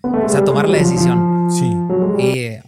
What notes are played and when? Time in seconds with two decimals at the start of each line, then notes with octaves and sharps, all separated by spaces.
0.04 B3
0.14 A3
0.22 G#3
0.32 G3
0.50 G#3
0.59 G3
0.69 F#3
0.78 F3
0.97 F3
1.89 F#3
2.02 G#3
2.14 G3